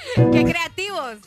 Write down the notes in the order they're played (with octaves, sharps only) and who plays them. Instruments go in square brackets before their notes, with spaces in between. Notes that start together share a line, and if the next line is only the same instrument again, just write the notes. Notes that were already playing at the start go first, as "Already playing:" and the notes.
[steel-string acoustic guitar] B2 [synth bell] F#3 B3 E4 B4 D5
[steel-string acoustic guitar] B2